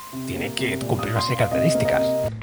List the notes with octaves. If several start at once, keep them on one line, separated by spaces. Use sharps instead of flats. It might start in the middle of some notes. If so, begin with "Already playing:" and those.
Already playing: C6
C3
A#3
C3
A#2
D#6
A#2
C6
A#3
F5
C3 D#5
A#3
D#5
C3